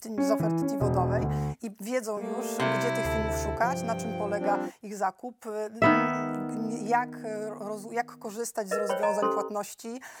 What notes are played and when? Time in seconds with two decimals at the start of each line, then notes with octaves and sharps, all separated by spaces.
0.18 C#4
0.40 E3
0.62 C#4
0.80 E1
1.21 D2
2.17 G3 A3 A#3
2.60 C3 E4
3.05 D2 A4
3.64 G2 F3 G5
4.39 G3 C4 D4
5.82 D#3 B3 E5
8.71 A#4 B4 D#5 E5
8.89 C5 C#5 G5 B5
9.03 D#5 G#5 A#5
9.22 C#4 G4 A4 C5 C6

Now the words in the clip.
z oferty TVODowej i wiedzą już, gdzie tych filmów szukać, na czym polega ich zakup, y, jak, jak korzystać z rozwiązań płatności.